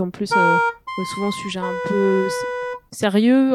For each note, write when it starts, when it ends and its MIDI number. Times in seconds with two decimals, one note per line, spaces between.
0.31 0.69 70
0.87 1.47 84
1.62 2.73 71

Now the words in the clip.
en plus, souvent sujet un peu sérieux,